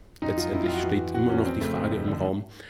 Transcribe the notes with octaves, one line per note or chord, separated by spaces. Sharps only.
F2 D#4
F#3 F4
F2 E4
F4
F2
F#4
E3
E3
E3 F#4
E2 C#4
F2 C4
C#3 A3
F2
F2
D3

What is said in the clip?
Letztendlich steht immer noch die Frage im Raum,